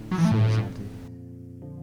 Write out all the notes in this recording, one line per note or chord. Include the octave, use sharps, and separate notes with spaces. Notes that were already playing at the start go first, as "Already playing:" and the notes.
F#3
E3
A3
A2